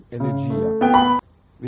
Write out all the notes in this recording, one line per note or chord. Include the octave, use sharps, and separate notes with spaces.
C#3
A3
B3 G5
B5